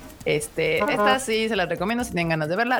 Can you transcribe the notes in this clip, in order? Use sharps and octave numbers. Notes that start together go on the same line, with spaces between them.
G#3
D4
D#3
G#3